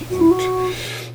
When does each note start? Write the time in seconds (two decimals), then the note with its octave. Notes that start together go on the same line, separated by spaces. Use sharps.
0.10 F#4
0.20 E4
0.31 F#4